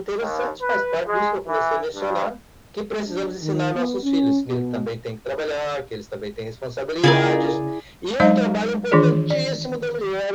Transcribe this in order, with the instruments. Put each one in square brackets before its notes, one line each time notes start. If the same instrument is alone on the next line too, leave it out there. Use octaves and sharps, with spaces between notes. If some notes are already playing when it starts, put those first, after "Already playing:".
[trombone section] D#2
B4
G#3
E3
G2
[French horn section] D4
D#3
B3
C#4
B2
[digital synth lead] C#3 [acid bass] E4 [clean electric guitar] F4 A#4 [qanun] G#4 D5 G#5
[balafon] F#3 G#3 D#4 C5 D#5 F5
D#3 E3 D4 F4 G#4 D5
D5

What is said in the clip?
interessante, faz parte disso que eu comecei a mencionar, que precisamos ensinar nossos filhos, que eles também têm que trabalhar, que eles também têm responsabilidades. E um trabalho importantíssimo da mulher